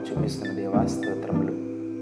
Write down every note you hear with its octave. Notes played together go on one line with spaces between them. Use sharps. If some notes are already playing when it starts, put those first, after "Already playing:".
Already playing: G6
E2 D3 F3
A6
F2 D3 G3 A#3 D4
A6
G2 E3 A#3 D4